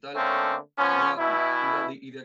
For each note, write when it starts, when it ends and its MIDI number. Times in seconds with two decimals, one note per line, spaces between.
0.15 0.55 50
0.15 0.55 57
0.15 0.55 58
0.15 0.55 60
0.15 0.55 61
0.78 1.10 53
0.78 1.10 59
0.78 1.10 61
1.18 1.84 47
1.18 1.84 52
1.18 1.84 64